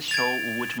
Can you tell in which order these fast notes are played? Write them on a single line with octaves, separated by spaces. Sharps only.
F7 A6 G#6 D7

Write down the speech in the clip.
show, o último